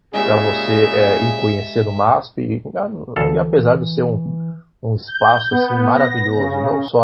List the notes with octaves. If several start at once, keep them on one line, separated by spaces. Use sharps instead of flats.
A#2 C#3 G#3 G4 G#4 E5
D2 E3 A4 F5
G6
B3
A#6
C#3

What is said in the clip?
para você é, ir conhecer o MASP. E, e, apesar de ser um, um espaço assim maravilhoso, não só